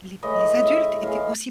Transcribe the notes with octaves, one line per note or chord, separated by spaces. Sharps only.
A2 E3 G#3 D#5
D#5
E5
A2 E3 G#3 F5